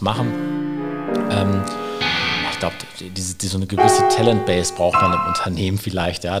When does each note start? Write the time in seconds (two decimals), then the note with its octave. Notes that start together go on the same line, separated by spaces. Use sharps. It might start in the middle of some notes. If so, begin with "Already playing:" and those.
0.14 D3 F3 D4
0.77 C#3 E3 G#4
1.08 G3 A#3
2.01 F2 B3 D4 G#5
3.78 F#4 G#4 G5
4.93 C6 E6 E7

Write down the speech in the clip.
machen. Ähm, ja, ich glaube, diese, diese, so eine gewisse Talent-Base braucht man im Unternehmen vielleicht, ja,